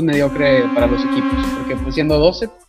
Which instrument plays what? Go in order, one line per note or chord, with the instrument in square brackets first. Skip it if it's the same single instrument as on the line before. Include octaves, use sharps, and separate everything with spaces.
[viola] C4 C#4